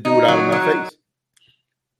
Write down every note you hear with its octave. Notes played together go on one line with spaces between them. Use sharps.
D#4
F#3
F#3